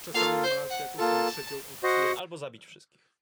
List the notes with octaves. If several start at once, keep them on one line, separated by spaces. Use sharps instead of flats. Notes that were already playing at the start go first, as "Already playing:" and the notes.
A#3 F4 A4 F5
C5
F#5
A#3 F4 A4 A5
F#4 C5 D#5 F#5